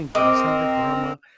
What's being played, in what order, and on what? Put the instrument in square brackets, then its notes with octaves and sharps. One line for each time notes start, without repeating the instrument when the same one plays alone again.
[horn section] C4 A#4 [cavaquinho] D#5 D6